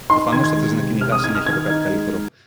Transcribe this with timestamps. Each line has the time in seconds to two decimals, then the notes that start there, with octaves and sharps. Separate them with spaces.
0.10 D#4 C6
0.32 D#3 G#6
0.44 G#6
0.55 G#3
0.78 C3
1.01 C3 F6
1.12 D#6
1.24 D#4 G#6
1.35 F6
1.46 D#3 G#6
1.69 D#4
1.92 G#3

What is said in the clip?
Προφανώς θα θες να κυνηγάς συνέχεια το κάτι καλύτερο.